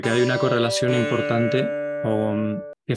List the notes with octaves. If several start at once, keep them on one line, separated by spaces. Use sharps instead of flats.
G3
D3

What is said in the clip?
que hay una correlación importante o que